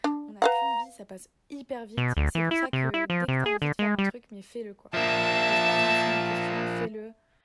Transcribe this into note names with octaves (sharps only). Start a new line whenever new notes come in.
D4
B4 F5 F#5 A#5
B2
D2
E3
E4
C3
E4
F3
C3
G#4
D3
G#3
G3
F3 A#3 E5 A5